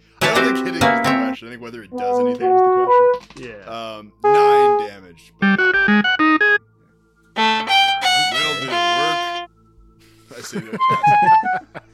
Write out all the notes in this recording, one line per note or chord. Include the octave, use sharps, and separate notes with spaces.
E3 E4 C#5 E5 G#5 A5
C4 F#4 G4 C5
A#3 B3 C#4 E4 B4
C4 C#5 E5
B3
F#4
B4
G#4
G3
F#4
G4
G#3
F#5
D#4
G#4
A3
G5
F#5
E5
F4
C6
G#5
A5
F#5